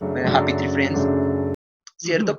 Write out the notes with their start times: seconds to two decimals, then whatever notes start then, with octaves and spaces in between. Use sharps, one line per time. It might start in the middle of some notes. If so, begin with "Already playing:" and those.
Already playing: F#2 C#3 F#3 A3 D4
0.25 F#2 C#3 F#3 A3 D4
0.94 F#2 C#3 F#3 A3 D4